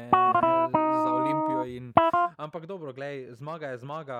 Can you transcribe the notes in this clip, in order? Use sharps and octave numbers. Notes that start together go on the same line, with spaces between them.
F#4
F4
E4
D#4
E4
F4